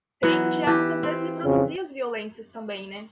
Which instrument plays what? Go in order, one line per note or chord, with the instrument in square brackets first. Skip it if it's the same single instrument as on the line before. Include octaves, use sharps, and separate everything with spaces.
[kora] E3 F#3 B3
E3 G4
C4
[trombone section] F2 C#3